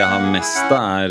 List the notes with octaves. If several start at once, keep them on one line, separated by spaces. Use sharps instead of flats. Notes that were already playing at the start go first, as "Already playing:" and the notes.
Already playing: F#5
A#3
G#4
E4
C#4 F#5